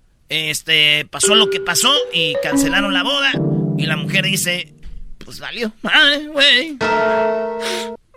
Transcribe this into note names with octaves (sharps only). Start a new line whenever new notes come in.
G4
B4
C#5
C#4
D3 E3 G3 A#3
A3 A#4 E5